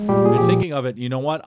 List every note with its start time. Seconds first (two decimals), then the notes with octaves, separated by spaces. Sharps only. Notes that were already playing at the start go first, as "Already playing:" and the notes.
Already playing: G#3
0.09 A#2 G3 G4
0.25 A#2 G#4
0.38 F3 G4